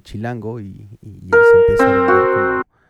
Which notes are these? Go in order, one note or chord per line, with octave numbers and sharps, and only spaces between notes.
A#4
C4
F#4